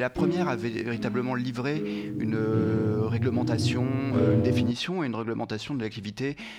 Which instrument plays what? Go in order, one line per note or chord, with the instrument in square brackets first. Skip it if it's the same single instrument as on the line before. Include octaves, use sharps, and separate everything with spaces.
[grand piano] F3 [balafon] F#3 D4 F4
[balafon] G#3 B3 D4 G#4
[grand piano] D#3 [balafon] G#3 D4 G#4 B4
[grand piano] D3
B2
D3
B2
[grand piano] A#2 [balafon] F3 G#3 D4 F#4 A#4
[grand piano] B2
A#2
B2
A#2
[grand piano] D3 [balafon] D#3 F#3 B3 D#4
[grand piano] B2
A#2
B2
[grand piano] A#2 [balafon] B3 D#4 G#4 B4 D5
[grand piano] B2
A#2
B2